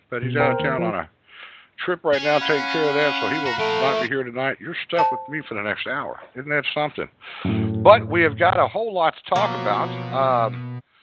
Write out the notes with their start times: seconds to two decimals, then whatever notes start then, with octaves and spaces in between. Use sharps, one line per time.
0.23 B2
0.40 A#4 C5 G5
0.59 D#2
0.78 F3
2.13 C#4
2.41 F5 F#5 B5
3.46 F#4 A#5
3.58 F3 A3 A#4
4.97 C5 A5
7.45 F#2 A2
9.36 B2 F3 F#3 A#3